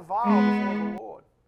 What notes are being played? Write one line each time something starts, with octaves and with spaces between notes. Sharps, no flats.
G#3 B3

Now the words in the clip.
vow before the Lord.